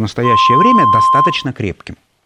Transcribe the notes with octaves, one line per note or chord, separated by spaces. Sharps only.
C6